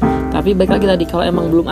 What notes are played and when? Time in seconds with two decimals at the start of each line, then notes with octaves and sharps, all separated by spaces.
0.01 C3 D#3 A3
0.67 C3 D#3 A3
1.33 D3 A3 D4 G4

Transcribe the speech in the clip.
Tapi baik lagi tadi kalau emang belum